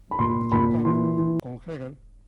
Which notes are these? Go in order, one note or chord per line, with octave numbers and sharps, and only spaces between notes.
B5
A#2 C6
A#2 B5
E3 C6
E3